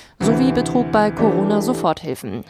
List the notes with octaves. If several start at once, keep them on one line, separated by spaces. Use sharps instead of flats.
D2 C3 E3
E3 A3 D4 G4